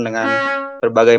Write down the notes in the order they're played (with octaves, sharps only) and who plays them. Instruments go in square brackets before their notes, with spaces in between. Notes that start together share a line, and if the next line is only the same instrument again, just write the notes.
[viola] C#4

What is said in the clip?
dengan berbagai